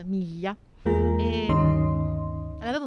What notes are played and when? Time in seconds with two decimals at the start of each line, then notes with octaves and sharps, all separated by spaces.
0.85 E2 G#3 A#3 F4 G#4 A#5
1.49 D2 G2 D#3 C#4 D#5 C6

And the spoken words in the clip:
Miglia. E, mm, l'avevo